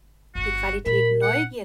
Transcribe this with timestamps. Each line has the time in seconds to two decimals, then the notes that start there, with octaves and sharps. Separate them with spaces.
0.35 G1 G2 F#4
0.86 A#2 A#4 B5
1.22 F#5